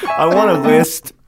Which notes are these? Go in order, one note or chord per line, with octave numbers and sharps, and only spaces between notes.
E5 G#5 C#6
C4 A4 A#5
A3 B3 D#4 A4 D#5 G5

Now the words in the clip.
I want a list